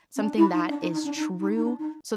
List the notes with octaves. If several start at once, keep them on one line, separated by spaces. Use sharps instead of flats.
C#4
D4
E4
D#4
D4
D#4
D#4
D4
D#4
D#4
D#4
D4
D#4